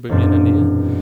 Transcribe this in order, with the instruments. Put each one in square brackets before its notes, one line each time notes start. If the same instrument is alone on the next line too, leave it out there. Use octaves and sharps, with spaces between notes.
[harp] E1 F#2 A#2 C4 D4 G6